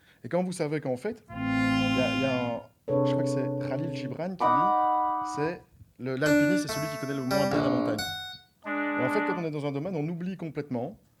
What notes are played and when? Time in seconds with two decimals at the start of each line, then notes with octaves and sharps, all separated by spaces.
1.31 A1 C4 F4
2.88 C3 D4 G#4 A4 B4 C#5
4.40 D#4 F#5 B5 D6
6.26 D4
6.69 A3
7.31 G3
7.52 A#1
7.99 F#5
8.65 G#3 D4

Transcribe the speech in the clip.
et quand vous savez qu'en fait, il y, a, un, je crois que c'est Khalil Gibran qui dit, c'est l'alpiniste, c'est celui qui connaît le moins bien la montagne. Et en fait, quand on est dans un domaine, on oublie complètement